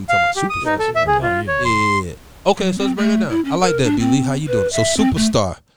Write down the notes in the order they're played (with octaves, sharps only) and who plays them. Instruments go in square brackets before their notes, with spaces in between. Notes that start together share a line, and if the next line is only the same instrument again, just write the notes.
[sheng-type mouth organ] F5
G4
D#6
D#4
A4
E5
G#4
F4
C#5
C6
[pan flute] F#3
C4
A3
E4
C#4
A#4
D4
C4
B4
E5
C4
A3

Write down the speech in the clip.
You talking about superstar? Yeah, she has Oh yeah. Yeah. Okay, so let's break that down. I like that, B. Lee. How you doing? So superstar.